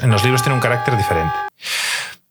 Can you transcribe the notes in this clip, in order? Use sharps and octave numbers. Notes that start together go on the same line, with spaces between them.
G4 G#5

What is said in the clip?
En los libros tiene un carácter diferente.